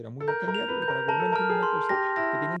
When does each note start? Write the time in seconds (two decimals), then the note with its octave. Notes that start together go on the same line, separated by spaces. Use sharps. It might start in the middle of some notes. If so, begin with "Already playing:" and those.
0.20 A4
0.28 A#4 G6
0.48 A#4
0.55 F7
0.68 B4
0.82 G6
0.88 A#4
1.08 A#4 A5
1.20 A4
1.32 A#4 F6
1.49 G#4
1.63 C6
1.89 G4 A#6
2.16 E4 A#6